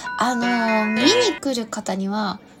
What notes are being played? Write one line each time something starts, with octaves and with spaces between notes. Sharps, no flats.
B5 F#6
F#3
A#6 C7 D#7
A#2 B3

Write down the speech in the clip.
あの、見に来る方には